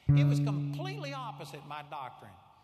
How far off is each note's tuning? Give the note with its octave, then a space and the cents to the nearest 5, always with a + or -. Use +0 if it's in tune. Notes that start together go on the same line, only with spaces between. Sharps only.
D3 -40